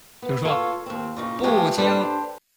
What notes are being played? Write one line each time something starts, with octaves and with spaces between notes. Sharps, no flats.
B3
F4 A4 C#5
D#2 C4
A#2 C#3 D#4
F3 G#3 A3 B3 G4 G#4
D4 G4 A4 B4 C5 D5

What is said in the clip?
就是说，不经